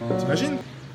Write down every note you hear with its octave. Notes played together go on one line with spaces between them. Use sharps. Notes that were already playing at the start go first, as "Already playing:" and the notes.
Already playing: A#2
F#3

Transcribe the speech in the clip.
T'imagines?